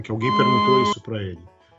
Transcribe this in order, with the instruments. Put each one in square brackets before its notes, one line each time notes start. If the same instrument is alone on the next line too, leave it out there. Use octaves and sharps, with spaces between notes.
[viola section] G#3 [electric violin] C6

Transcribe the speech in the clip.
Que alguém perguntou isso para ele.